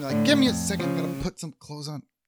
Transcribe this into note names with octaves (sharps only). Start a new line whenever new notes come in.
A2 D3
F2
C#3 F3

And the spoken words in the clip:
Like, give me a second. I gotta put some clothes on.